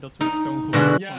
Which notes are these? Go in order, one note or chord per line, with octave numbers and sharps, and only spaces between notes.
D#4
B2 D3 G#3 F#4